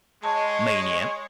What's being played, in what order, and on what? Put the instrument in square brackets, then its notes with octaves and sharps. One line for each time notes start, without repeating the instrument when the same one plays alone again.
[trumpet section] G#3 [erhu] C#5 [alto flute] D#5 [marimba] A5